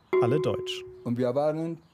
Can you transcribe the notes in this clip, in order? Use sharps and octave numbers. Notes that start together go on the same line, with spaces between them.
F#4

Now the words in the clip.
alle Deutsch. Und wir waren